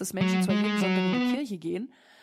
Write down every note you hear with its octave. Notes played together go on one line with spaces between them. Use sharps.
F#3
G#3
G#3
F#3
B3